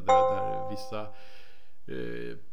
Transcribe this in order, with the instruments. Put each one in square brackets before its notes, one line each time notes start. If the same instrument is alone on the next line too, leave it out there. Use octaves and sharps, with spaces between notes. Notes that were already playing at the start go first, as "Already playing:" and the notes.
[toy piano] C5 G5 C6 E6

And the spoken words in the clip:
Där, där vissa eh,